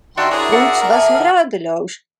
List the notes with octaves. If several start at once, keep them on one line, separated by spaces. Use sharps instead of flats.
D#3 D4 F#4 E5 G5 C6
D4 E4 G#4 A#4 C#5
F#4 D5 E5
A#3 A#4 D5
A#3 G#4 A#4 E5 G#5 A5 D6
F#5 F6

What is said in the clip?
Boots was radeloos.